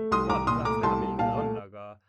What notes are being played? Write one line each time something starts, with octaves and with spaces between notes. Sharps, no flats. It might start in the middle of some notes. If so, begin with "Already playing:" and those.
Already playing: A3
C2 C6 D#6
C2 A#5 D6
A#2 C6 D#6
A3 A#5 D6
C2 A5 C6
C2
A#2 F5 A5
A3